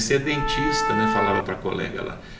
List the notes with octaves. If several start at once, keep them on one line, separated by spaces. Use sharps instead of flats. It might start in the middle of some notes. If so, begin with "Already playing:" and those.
A4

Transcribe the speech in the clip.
Você é dentista, né? Falava para a colega lá.